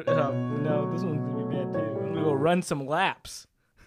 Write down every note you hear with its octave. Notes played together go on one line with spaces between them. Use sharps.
B2 C#5
B2
A3
F#3
B2
B2
A3
F#3
A2 C#5
G3
A2